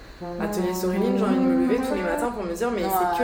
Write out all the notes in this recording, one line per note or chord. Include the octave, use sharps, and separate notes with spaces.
F3
G#3
F#3
G3
B3
C4
B3
C4
D4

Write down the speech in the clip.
Atelier Soréline, j'ai envie de me lever tous les matins pour me dire, mais c'est